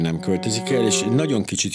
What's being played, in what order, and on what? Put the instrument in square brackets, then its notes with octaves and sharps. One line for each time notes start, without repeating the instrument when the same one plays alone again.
[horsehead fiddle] F#3
[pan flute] G4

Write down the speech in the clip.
nem költözik el, és nagyon kicsit